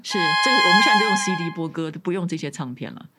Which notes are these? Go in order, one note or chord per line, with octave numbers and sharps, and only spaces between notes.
G#5 C6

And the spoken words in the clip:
是这个，我们现在都用 CD 播歌，都不用这些唱片了。